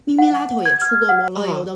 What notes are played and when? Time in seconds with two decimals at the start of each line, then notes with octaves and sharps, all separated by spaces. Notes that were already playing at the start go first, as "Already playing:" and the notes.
0.18 F#5
0.66 G#6
0.82 F6
1.09 F#5